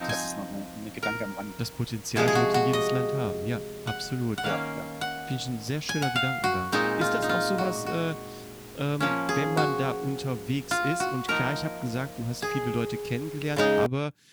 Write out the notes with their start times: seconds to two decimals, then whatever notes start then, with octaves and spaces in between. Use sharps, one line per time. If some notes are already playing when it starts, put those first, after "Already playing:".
Already playing: F3 C4 D#4
0.09 G#5
1.03 A#4
2.16 C3 F3 G#3 G#4
2.28 G#4
2.35 F#4
2.54 F#4
2.73 D#5
3.87 F#5
4.38 F#5
4.43 D#3 A#3 C#4 F5
5.01 F#5
5.89 G#5
6.02 F#5
6.16 F5
6.44 F#4
6.72 A#2 G#3 C4 D#4
7.01 F4
7.22 D#4
7.29 F4
7.58 F#4
7.86 F#4
9.00 F3 A#3 C#4
9.29 G#4
9.57 F#4
10.71 F4
11.00 F#4
11.28 F3 A#3 D#4 A#4
12.42 G#4
13.56 C#3 G#3 D#4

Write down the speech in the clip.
Das, das ist noch eine, eine Gedanke am Rande. Das Potenzial sollte jedes Land haben. Ja, absolut. Ja, ja. Finde ich ein sehr schöner Gedankengang. Ist das auch sowas, ja. äh, ähm, wenn man da unterwegs ist? Und klar, ich habe gesagt, du hast viele Leute kennengelernt, aber